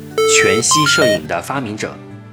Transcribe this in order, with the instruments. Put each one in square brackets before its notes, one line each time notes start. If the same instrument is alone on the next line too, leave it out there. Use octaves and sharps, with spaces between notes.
[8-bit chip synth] A4
C6
F6
D#5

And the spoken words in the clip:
全息摄影的发明者。